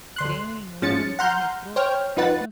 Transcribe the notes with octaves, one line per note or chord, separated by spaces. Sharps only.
D2 C6 F#6
G#1 F3 G#3 C#4 A6 C#7
F#5 A#5 C6 F6 G6
C5 C#5 G5 F6
F2 D#4 F4 B4 F#5 A6